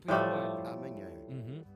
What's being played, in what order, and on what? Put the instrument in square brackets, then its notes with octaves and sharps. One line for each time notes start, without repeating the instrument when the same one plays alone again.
[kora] A2 F3 G3 A3